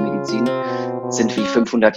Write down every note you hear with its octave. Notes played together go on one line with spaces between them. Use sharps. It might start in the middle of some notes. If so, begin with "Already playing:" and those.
Already playing: C#3 F4
C3 F4
C4
B2
B2
C#4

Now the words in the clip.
Medizin sind wie 500